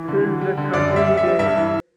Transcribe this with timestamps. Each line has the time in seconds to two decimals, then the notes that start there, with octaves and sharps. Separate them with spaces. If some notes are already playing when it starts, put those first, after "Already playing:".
Already playing: E3
0.08 D3
0.24 G3
0.41 G3
0.57 D3
0.73 F#2 D5
0.90 G3
0.96 E5
1.06 G3
1.17 E5
1.23 G3
1.39 G2 E5
1.56 E3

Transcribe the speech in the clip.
fulle hva Gud er,